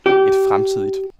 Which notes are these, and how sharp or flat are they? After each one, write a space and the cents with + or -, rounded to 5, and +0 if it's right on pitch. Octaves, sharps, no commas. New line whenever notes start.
G4 -25